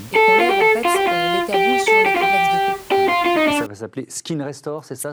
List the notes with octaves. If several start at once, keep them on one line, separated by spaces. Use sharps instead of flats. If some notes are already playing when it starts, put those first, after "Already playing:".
A4
F4
G4
A4
F4
G4
F4
G4
A4
G4
F4
G4
G4
F4
F4
D#4
D4